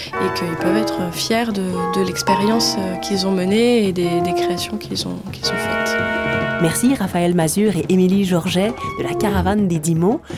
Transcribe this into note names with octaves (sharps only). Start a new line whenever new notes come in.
A2 E4 F#4 G4 A#4 A5
E4 G#4 D5 G5 G#5
B3
G#4 A#4 C#6
F6
C#3 D#4 A#5 C6
A#3 D#4 E4 E5 G5
F4
G#3 A3 F#4 A#4
G4
C#6
F4
G#4
E2